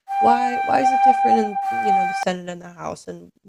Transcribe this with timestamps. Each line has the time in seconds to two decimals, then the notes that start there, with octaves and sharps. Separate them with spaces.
0.09 G5
1.63 G5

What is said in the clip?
why why is it different in you know the Senate and the House, and